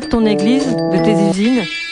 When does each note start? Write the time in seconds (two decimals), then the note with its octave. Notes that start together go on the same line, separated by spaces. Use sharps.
0.22 D3
0.64 E3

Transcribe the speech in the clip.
de ton église, de tes usines,